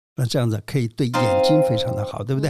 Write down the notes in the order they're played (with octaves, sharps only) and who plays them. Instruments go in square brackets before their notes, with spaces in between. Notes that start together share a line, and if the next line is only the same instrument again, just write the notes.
[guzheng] C4 D#4 F4